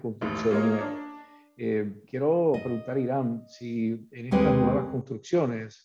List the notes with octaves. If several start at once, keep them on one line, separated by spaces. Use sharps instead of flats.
A1 D#2
A#3 F4 G#4 A#4 C#5 D#5
D4
D#5
D#2 G#3 C4 G4 B4